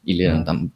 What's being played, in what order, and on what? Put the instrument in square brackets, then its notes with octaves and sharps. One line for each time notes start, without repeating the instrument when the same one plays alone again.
[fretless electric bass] F2 D3